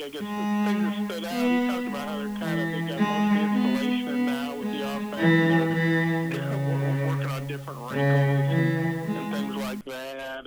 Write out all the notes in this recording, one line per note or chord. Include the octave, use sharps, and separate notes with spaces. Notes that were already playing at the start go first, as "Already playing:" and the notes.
G#3
B3
G#3
E3
G#3
B3
B3
G#3
E3
E3
C#3
C#3
E3
G#3